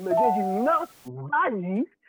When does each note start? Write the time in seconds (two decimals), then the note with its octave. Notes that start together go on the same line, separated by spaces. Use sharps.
0.11 E5
0.17 A5
0.24 F#5